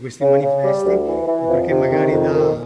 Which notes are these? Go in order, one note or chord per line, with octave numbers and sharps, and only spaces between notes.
C#3
C#3
G3
D2
E3
E3
F2
C3
D#3
F2
D#3